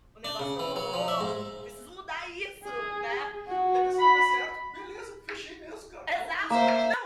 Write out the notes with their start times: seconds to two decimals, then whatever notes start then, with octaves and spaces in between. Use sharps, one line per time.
0.25 D4
0.39 C#3
0.59 E3
0.76 F#3
0.93 F3
1.08 E5
1.21 G#2
2.63 G#4
3.48 F#4
3.99 B5
6.50 A#3 C5 E5